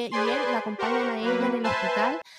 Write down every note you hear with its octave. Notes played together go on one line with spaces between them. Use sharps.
G#4 B4 C5 D5 G#5 C6
G4 A#4 C5 F#5 C#6
F#3 A#3 B4
B4 C5 E5 G#5 A5 C6